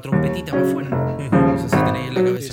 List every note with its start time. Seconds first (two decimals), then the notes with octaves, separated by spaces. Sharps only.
0.12 D#2
0.53 C#3 F#3 C#4
0.92 F1
1.32 D#2 C#3 F3
1.73 G#1
2.16 F#3